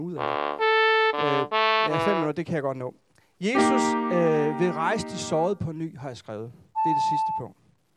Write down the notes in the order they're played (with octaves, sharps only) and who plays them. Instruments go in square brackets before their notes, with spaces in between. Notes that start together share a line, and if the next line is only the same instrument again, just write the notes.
[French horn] D2
A4
D3
A3
E3
[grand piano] A#3 D#4 G4
[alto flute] A5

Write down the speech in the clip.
ud af. Øh, ja, fem minutter, det kan jeg godt nå. Jesus øh, vil rejse de sårede på ny, har jeg skrevet. Det er det sidste punkt.